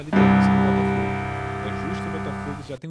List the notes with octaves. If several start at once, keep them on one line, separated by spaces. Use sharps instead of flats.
C2 G2